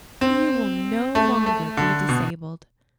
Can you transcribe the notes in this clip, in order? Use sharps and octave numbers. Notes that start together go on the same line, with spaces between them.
C4
A3
A3
D3
B2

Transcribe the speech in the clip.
you will no longer be disabled.